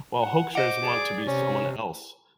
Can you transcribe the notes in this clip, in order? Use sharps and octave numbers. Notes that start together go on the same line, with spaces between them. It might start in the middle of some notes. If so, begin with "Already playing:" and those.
F#5
C5 D#5 F#5 D6
G#4 D5
C3 C#4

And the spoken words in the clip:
While hoaxers want to be someone else,